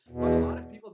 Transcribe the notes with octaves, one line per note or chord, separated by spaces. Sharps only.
E2 B2